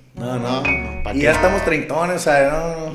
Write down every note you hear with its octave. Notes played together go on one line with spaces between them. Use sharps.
C3 F#3
C#2 C#7 D#7
D#1 A3 D#4 F4 D#5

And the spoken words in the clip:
No, No, no. no, ¿pa' y qué? ya estamos treintones, o sea, no, no.